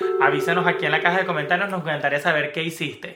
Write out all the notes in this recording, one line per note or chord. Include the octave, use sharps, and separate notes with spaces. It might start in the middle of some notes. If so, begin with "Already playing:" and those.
F#4 G4 A4 E6 G6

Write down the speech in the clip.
avísanos aquí en la caja de comentarios, nos encantaría saber qué hiciste.